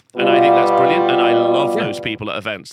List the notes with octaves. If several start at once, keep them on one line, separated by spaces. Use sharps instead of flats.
B2 G3 F4